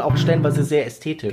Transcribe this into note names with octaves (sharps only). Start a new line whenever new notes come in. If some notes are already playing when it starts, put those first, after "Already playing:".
B2 D3 F3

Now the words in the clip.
auch stellenweise sehr ästhetisch.